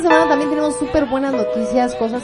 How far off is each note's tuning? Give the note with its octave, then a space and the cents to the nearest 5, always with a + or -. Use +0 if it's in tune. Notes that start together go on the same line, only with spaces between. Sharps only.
B4 -5 A5 +0 D6 -10
B4 +15 D#5 -5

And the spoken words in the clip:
semana también tenemos súper buenas noticias, cosas